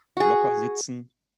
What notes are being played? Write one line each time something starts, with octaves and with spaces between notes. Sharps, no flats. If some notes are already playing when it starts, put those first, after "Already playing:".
F#4 G#4